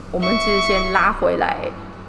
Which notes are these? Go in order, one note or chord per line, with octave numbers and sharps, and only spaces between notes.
E5 C#6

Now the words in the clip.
我们其实先拉回来，